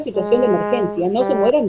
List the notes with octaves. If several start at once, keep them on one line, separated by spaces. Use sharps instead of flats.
G#3
G3